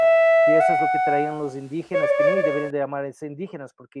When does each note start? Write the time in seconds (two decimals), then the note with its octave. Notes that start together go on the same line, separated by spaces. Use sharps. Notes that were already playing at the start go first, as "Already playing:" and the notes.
Already playing: E5
0.60 F#5
1.94 C#5
2.03 D5
2.10 C#5
2.19 D5
2.27 C#5
2.36 D5
2.43 C#5